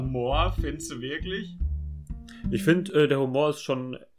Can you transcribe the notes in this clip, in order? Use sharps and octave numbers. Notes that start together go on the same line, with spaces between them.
C#4
G1
E4
F3
D2
A#3
G3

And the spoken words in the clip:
Humor, findest du wirklich? Ich finde, äh, der Humor ist schon